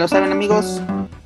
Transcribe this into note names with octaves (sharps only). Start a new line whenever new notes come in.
D4
F#3
G2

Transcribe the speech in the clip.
lo saben, amigos,